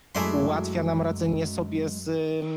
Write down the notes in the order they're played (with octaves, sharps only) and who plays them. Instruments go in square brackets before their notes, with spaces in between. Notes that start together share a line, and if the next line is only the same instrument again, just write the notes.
[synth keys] F#2 [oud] F#3 E4 G#4 [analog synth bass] G#3 [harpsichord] A3 D5 C6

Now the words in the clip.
ułatwia nam radzenie sobie z,